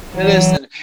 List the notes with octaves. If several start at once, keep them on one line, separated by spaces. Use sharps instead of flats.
E3 F#3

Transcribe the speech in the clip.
Listen,